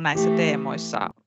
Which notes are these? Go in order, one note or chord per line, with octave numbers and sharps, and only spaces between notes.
E3 A3 G4